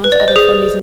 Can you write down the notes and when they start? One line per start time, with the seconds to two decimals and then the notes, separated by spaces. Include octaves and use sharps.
0.04 B4
0.12 D5
0.20 D#5
0.28 C5
0.36 G#4